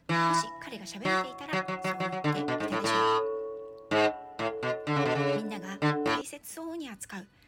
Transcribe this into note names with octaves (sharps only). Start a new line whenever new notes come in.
E3
F#3
F#3
F#3
F#3
F#3
F#3
D3
C#3
B2
G#2
A2
A2
G#2
A2
B2
D3
C#3
B2
C#3
D3
A2